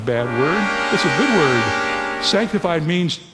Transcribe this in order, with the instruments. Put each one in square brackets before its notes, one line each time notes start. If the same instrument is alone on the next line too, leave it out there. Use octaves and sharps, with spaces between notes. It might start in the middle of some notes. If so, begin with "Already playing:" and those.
[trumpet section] G#3 A#3 C#4 D4 G4 A#4